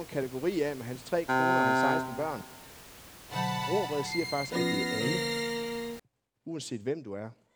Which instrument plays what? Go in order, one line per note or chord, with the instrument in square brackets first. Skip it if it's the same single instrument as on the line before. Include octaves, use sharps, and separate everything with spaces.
[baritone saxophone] C3
[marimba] B2 D3 F#3 [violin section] F#5 A5 B5
[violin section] C7
[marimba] F3 C#4 F4 [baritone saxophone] B3 [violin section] F6 A#6 C7
[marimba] D3 [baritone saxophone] A#3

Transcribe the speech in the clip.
en kategori af med hans tre kroner og hans 16 børn. Romerbrevet siger faktisk, at det er alle. Uanset hvem du er.